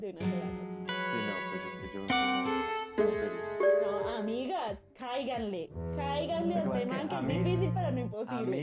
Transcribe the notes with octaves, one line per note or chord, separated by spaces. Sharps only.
F3 F#3 G#3
B4 C#5
C4 A#4 F#5 D6
G#4 A4
G#3 A3
G4 D5
E2
F#3 G3
A#1 F3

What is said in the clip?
de una sola noche. Sí, no, pues es que yo soy más, más serio. No, amigas, cáiganle, cáiganle a este man que a es mí- difícil pero no A imposible.